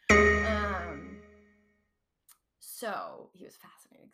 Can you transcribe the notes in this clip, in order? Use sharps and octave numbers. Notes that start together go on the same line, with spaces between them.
D#2 G#3 G#4 A#6 C#7